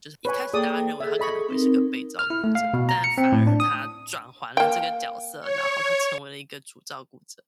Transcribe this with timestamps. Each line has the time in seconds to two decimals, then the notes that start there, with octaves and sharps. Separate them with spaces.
0.25 B4 C#5 G#5
0.54 A#3 G#4 A4 D5 G5 D#6
1.00 G#4 A4 E5
1.20 G#4 A4 D#5 B5 C#6
1.49 C4 D#4 A#4
2.19 F6
2.30 E4
2.44 A3
2.55 F5
2.74 B2
2.89 A#5
3.04 C#7
3.18 C4
3.32 A2
3.47 D4
3.60 D#6
4.57 A#3 G5
5.42 C#5